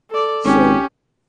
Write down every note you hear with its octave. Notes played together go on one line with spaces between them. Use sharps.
A4 D5
G#1 C#4 G4